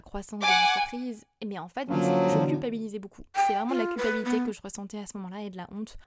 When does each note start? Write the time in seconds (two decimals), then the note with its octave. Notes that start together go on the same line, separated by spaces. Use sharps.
0.43 F#5 G#5 D6
1.88 D3 F3 F#3 A#3 C#4
2.31 B2 D3 E3
3.36 G5
3.69 F4
3.97 B4
4.25 B3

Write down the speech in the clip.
croissance de l'entreprise, mais en fait je culpabilisais beaucoup. C'est vraiment de la culpabilité que je ressentais à ce moment-là et de la honte